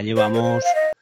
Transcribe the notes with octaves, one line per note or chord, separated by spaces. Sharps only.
C5
A#4
C5
F5
D#5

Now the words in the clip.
llevamos